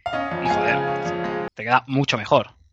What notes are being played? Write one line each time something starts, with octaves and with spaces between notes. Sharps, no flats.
F5
C#4 D#5
F2
G#5
G#3 F5
C#3
C#4
F2
G#3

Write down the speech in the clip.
y joder, te queda mucho mejor.